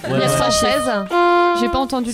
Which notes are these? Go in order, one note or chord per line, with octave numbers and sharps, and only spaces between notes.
D#5
F4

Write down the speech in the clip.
Il y a ouais. trois 116 J'ai pas entendu le